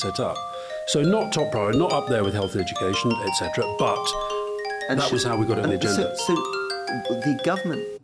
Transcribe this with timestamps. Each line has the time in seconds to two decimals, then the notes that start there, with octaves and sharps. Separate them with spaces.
0.01 F5 D6
0.19 C5 D#6
0.35 F5 D6
0.53 C5
0.70 D#5
0.87 C5
1.04 C5 F6
1.21 G5
1.39 D#5
1.56 G#4
1.73 G#4 D#6
1.90 G5 D#6
2.07 D5
2.24 A#4
2.42 A#4
2.59 F5
2.75 D5 D6
2.93 A#4 C6
3.10 A#4 A#5
3.27 G5 A#5
3.44 D#5 G#5
3.62 G#4 A#5
3.79 G#4 C6
3.87 D6
3.96 G5 C6
4.04 D6
4.13 D#5 C6
4.21 D6
4.30 G#4 C6
4.47 G#4
4.59 A#6
4.65 G5
4.70 G#6
4.81 D5 A#6
4.99 G4
5.16 G4 G#6
5.33 G5
5.50 F5
5.68 C5
5.84 F5 F6
6.02 C5
6.19 A#4 A#5
6.27 C6
6.36 G4 D6
6.45 D#6
6.53 G4 F6
6.70 F5 G6
6.87 G5 G#6
7.05 C5
7.22 G5 G#6
7.39 C5
7.56 C5 A#6
7.73 G#4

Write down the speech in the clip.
set up. So not top priority, not up there with health and education, etc. But And that should- was how we got it on the agenda. So, so the government